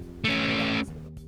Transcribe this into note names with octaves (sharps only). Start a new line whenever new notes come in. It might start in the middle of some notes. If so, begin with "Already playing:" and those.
A3 C#4